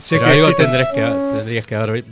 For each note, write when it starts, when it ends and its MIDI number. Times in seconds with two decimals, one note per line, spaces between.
0.12 0.57 73
0.60 0.89 76
0.91 1.38 61